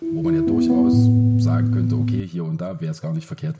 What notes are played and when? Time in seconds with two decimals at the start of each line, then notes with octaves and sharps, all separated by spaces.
0.02 E4
0.25 E4
0.47 B3
0.70 B3
0.93 A2